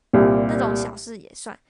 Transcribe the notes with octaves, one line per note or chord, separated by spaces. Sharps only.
C2 A#2 G3